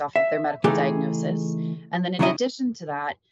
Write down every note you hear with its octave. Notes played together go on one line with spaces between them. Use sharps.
E5
C#3 E3 A3 D#4 G4 G#4
C#2 D#3 F#3 C#4 E4 D#5